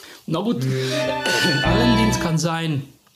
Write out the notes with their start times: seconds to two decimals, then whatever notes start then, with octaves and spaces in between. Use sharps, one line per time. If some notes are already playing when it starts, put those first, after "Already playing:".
0.55 C3
0.90 D4 D#5 A5
1.20 F#6
1.65 B1 E4 D#5